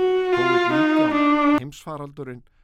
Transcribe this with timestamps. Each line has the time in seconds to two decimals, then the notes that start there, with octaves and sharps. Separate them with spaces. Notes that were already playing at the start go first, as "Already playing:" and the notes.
Already playing: F#4
0.32 F4
0.73 D#4
1.14 D4